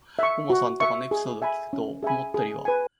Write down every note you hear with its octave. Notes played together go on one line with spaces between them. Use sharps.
E5 C#6
F#4
E5 C#6
G#4
E5 G#5 B5
C#4
G#4 E5 G#5 B5
G#4
B4 G#5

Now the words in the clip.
おもさんとかのエピソードを聞くと思ったりは